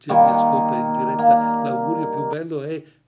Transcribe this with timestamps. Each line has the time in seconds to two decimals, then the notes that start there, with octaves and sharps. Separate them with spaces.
0.09 D#3 G3 A#3
1.19 A#3